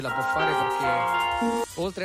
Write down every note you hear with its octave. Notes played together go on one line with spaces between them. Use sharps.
C4 A#4 E5 F6
G4 G#4
F3 F5 C6 C#6
F4
A#3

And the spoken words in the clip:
la può fare perché oltre